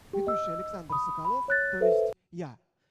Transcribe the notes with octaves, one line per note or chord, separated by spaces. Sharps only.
G4 G5
D#5 E6
B5 D#6
B5
C#5 F#6 A6
A4 B4 C5 E5